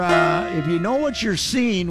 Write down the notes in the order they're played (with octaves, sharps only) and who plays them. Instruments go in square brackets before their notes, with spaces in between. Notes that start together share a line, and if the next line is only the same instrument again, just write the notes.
[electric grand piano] F4 D#5 E5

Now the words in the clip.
uh, if you know what you're seeing